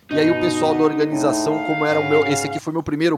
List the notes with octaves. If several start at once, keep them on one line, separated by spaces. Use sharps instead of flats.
G2 B2 C#4 D#4
G#3 B3 D4
A2
F5
G#2 C#3 F#4 B4